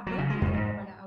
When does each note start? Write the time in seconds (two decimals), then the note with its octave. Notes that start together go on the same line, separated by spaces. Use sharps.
0.07 F#3
0.18 C#3
0.30 G#3
0.42 F2
0.53 G#2